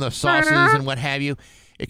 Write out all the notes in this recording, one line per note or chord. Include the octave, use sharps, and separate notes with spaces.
F4
D#4
D#4
F4
A4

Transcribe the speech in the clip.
the sauces and what have you. It